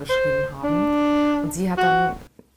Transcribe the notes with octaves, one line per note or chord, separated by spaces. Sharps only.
C5
D4
F#4